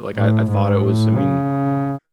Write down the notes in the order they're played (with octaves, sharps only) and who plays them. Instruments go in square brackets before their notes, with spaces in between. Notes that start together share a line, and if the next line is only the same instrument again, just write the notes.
[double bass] A2
G#2
A2
C#3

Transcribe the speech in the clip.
Like I, I thought it was. I mean,